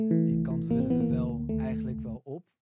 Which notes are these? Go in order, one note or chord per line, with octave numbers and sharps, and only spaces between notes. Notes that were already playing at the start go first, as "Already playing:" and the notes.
Already playing: A3
E3
C2
E3
G#1 A#3
C4
E3 B3
A#3
D2
D2
D#2 A3
D#2
C#2